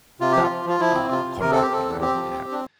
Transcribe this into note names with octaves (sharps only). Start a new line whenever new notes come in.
C3 F4
F3 G4
F4
F3
F3 F4
F3 E4
C4
C3 F4
C3
C3 A#4
C4 A4
G4
C4 A4
E2
C4 G4
F3
C4
C4
D4